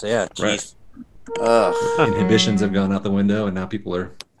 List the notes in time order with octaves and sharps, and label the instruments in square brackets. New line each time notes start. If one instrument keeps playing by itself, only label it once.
[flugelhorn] A#4
[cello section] F#3